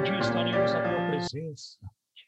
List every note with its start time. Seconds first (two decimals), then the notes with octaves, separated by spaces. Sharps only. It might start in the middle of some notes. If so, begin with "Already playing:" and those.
Already playing: A#2 G3 C#4 G4 D5
0.21 A#2
0.53 G3 C#4 G4 D5
0.84 F3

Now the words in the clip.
dia estaremos na tua presença